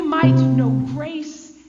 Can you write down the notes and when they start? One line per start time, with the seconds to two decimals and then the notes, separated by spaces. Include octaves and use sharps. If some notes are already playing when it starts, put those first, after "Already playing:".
0.23 C3 C4